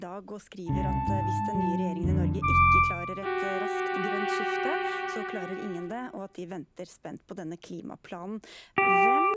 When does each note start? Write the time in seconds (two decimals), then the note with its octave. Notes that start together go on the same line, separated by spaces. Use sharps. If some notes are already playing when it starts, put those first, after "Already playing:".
0.69 C2 C#3 A5
1.07 G#2
1.55 F#3
2.03 F2 D3 G3
2.44 F1 D6
3.23 F#4 G4
8.78 G4